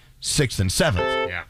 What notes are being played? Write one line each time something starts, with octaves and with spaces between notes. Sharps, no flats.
C3 A4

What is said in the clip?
sixth and seventh, Yeah.